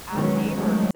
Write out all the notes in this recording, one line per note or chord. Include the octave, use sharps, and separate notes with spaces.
D#3 E3 F#3 G#3 B3 C#4
F3 F#3 G#3 A3